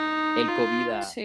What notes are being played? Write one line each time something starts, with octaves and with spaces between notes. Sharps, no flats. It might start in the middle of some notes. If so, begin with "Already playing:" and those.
Already playing: D#4
F4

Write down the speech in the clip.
el COVID a, Sí.